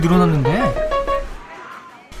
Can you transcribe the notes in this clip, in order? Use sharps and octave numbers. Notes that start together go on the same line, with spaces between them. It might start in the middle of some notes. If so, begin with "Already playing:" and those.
G#4
A#4
C#5
D#5
C#5
C#5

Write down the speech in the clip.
늘어났는데?